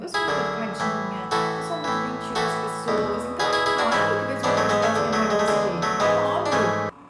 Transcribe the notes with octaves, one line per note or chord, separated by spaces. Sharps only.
E4 G#4
F#2 D3
A2 E3
A2 E3 F#4 A4
A2 E3
A2 E3 F#4 A4
E2 B2
E2 B2 G#4 B4
E4 G#4
E4 G#4
D4 F#4
G#2 E3 C#4 E4
G#2 E3 B3 D4
F#3 A3
G#3 B3
A3 C#4
E2 D3
F#3 A3
G#3
A3
E2 D3 G#3
F#3 A3
G#2 E3 G#3 B3
D4
G#2 E3 A3 C#4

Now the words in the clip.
Eu sou muito educadinha, eu sou muito gentil com as pessoas. Então é claro que vez ou outra eu expresso raiva desse jeito. É óbvio.